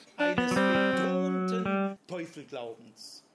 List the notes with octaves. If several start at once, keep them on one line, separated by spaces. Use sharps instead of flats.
D4
B3
F#3
G3 C4
G3
F#3
G3